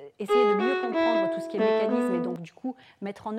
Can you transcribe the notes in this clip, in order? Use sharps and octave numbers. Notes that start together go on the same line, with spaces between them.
G#4
F#4
E4
A3
B3